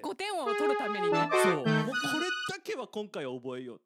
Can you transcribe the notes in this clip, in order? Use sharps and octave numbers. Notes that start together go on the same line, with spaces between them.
G#4
E3 D4 A5 E6
F#4 A4 C5 D#5 A5 D6
D#3 A3 G6
D#6 F#6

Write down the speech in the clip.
5点を取るためにね。そう。もうこれだけは今回覚えよう。